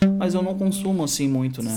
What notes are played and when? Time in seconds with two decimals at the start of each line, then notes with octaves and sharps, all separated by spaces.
0.02 G3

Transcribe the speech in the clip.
mas eu não consumo assim muito, né?